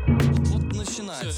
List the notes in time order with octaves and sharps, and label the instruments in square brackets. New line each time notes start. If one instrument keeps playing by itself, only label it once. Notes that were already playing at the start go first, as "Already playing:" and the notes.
[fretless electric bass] A1 E2 C#3 A#3